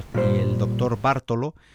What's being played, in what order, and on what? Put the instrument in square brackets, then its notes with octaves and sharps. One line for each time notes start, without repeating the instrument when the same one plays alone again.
[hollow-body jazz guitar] A#2 G3 C5